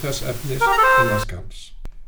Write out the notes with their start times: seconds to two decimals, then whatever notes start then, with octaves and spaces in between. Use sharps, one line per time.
0.61 A#4
0.66 G4
0.72 A#5
0.77 A4
0.83 C5